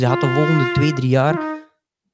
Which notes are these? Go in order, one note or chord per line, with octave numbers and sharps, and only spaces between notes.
F4
F4
D#4